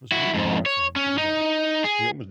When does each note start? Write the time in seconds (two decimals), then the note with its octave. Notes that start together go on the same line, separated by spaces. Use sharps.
0.12 E4 F#4
0.34 F2 G#2
0.66 C#5
0.96 C#4
1.18 D#4
1.84 G#4